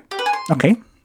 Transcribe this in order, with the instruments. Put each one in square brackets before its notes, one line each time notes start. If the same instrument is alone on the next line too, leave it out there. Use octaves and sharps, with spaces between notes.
[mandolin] G4
B4
G#5
C6